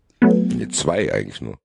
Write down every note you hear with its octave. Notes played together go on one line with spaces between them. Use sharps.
F#3 A3 B3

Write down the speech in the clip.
Nee, zwei eigentlich nur.